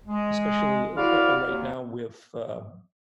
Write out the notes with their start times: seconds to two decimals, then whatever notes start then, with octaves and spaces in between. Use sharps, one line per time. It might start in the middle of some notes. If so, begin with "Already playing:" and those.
0.07 G#3
0.97 E4 F#4 D5 F5
1.46 D#2